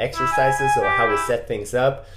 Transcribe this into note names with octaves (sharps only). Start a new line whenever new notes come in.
E4
G#5
G#5
G4
E4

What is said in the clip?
exercises or how we set things up.